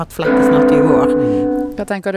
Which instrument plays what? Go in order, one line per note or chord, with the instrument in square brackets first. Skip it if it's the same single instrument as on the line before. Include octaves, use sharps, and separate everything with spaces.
[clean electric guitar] B3 C4 D4 A4 B4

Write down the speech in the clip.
hatt flett i snart 20 år. Mm. Hva tenker